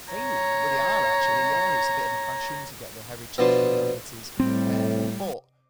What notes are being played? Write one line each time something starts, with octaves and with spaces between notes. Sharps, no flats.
C#5 A#5
B2 F3 B3 D4 A5 C6
A2 G3 C4